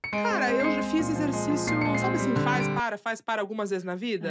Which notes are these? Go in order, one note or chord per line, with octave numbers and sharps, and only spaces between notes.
C#7
G#3 D7
C4
C4
C7
G#3 C#7
G#3
A#2
F3
G#3
F3
A#2 C7
G#3 C#7
C7
C4
G3
D3
G3
D7